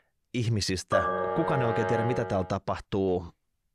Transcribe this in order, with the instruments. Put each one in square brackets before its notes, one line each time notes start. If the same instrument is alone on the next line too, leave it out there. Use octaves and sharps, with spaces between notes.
[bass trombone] F#2 [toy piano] C#5 D5 D6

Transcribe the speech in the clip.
ihmisistä. Kukaan ei oikein tiedä, mitä täällä tapahtuu.